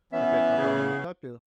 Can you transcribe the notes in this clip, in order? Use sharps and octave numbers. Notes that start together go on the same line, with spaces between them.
E3 B3 C#4 E5
C#3 G#4